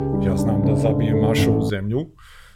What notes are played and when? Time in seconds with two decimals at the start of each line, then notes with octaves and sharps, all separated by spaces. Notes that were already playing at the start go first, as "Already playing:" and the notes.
Already playing: C#2 G4
0.13 G3
0.38 D4
0.63 F#1
0.88 D3
1.13 A3
1.38 A1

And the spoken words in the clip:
Ja znam da zabijem mašovu zemlju,